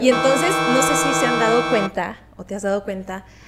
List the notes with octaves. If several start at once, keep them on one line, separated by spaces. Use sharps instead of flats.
D#3 E3 G5 C#6 D6 E6